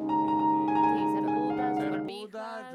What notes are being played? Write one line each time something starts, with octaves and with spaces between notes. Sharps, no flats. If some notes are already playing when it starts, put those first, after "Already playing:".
Already playing: D#2 C#3 G#3 D#4
A#5
A#5
A#5
G#5
A#5
G#5
A#5
G#5
F5
F#5
F5